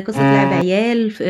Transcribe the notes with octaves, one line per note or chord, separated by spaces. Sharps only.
C#3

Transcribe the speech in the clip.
قصة لعب عيال